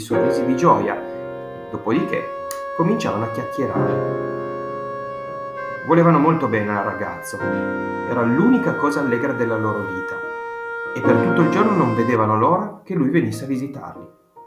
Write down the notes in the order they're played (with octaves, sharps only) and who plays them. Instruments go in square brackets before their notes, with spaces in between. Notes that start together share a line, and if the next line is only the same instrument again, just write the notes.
[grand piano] F3 C4 G4 A#4 C#5 [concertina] F4
[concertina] C#5
[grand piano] C3 F3 G#3 C4 F4
[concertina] C5
[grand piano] G2 F3 C4 [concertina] A#4
[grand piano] A#2 F3 A#3 C#4 [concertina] C#5
[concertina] C5
A#4
C5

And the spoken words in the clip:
sorrisi di gioia. Dopodiché cominciavano a chiacchierare. Volevano molto bene al ragazzo, era l'unica cosa allegra della loro vita e per tutto il giorno non vedevano l'ora che lui venisse a visitarli.